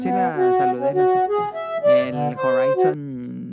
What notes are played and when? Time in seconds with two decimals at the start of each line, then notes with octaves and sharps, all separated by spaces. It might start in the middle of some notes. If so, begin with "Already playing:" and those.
0.02 B3
0.37 F#4
0.79 C#4
0.94 F#4
1.29 G#4
1.54 E5
1.84 D5
2.10 D3
2.36 C5
2.76 F#4